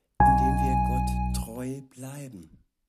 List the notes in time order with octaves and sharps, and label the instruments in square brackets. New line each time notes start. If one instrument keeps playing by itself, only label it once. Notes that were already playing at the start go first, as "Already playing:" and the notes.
[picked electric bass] B1 [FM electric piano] G#5